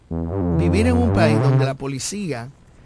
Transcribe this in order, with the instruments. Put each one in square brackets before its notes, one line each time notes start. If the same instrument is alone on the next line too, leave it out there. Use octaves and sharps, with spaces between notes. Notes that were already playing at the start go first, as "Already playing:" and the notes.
[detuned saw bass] E2
G2
F2
E2
F2
G2
A2
C3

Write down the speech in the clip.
vivir en un país donde la policía,